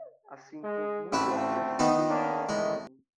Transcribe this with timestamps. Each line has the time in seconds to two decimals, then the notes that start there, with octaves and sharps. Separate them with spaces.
0.64 G#3
1.13 A1 D2 A3 C4 E4 B4
1.79 D#3 B3 D#4
2.10 A#3 C#4 D4
2.49 A2 D#3 E3 G#3